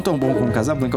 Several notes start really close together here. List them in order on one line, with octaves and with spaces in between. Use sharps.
E4 B4 D#4 G#3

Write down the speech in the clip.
tão bom como Casablanca,